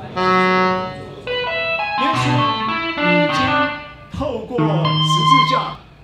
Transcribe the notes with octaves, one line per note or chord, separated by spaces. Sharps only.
F#3
B4
E5
G#5
C4
B2
A3
E4
D4
D#3
D4
D#3
C6